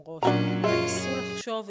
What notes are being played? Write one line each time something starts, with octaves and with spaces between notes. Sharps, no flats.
A#2 F#3 C#4 D4 F#4 A#5
F#2 G#3 F4 C#5 E5
G#4